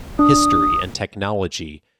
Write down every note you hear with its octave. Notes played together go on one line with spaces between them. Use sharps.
D4 D#6